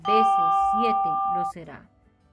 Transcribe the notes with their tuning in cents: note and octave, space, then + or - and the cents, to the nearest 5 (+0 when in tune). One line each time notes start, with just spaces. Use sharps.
G5 +0 D6 +20